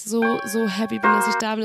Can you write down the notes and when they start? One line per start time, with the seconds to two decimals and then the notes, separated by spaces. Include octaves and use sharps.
0.22 C#5 G5
1.03 A#3 F#4 C5